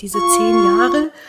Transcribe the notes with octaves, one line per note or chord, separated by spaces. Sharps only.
F4 C#6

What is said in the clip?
Diese zehn Jahre